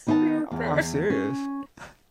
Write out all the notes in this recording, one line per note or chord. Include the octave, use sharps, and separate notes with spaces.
D#3 B3 D#4 C5 D#5 A5
E2
C#4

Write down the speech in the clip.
stupid. I'm serious.